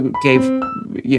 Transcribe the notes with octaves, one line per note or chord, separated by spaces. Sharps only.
B5
C4
E6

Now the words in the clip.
gave you